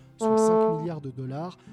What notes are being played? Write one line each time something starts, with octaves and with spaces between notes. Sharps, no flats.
A3